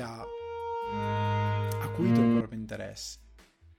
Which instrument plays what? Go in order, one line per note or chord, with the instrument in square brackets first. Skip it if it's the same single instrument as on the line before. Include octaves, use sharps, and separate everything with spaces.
[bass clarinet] A#4
[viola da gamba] G#2 G#3
A#2 A#3